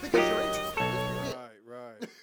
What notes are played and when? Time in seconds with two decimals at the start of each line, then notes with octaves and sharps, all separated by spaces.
0.14 F#3 D#4 F4 G4 A#4 D#5 D#6
0.77 B1 A4 C#5 C#7